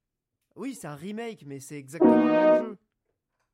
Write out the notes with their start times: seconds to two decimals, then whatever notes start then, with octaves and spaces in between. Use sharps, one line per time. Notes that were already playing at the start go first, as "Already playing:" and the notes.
2.01 A#3 B3 D#4 F#4